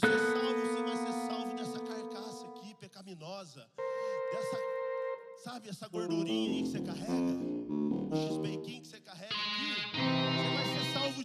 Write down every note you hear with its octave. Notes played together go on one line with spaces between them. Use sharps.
A#3 B3 A4 F#6
A#4 C5
F3
E3
A2
F1
D#1
F2
A#1
D2
D#1
D#3
D#2
G#4 C6
C3 E3 C4 D#4